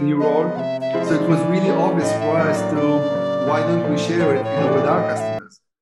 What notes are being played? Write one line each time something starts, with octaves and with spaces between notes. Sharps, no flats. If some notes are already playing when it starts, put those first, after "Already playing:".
Already playing: F3
G#3 B3 D#5
C3 E5 F#5
E5
F3 G#3 C4 E4
D#5
D5
E3
A3 C#4
A2 D#5
E5
F#3 A#3 D4 D#5
D5
C#3 D5
F#3 A#3
A#2
F3 A3
A2 C#5
C5
C#5
E3 A3 D4 F#4
D5
A2 D#5 E5
F#5
E5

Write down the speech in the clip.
new role. So it was really obvious for us to why don't we share it you know, with our customers?